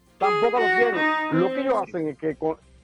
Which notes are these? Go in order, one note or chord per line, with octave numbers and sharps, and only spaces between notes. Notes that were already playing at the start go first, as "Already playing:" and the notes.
G#4
F#4
D#4
C4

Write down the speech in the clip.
tampoco lo tienen. Lo que ellos hacen es que con,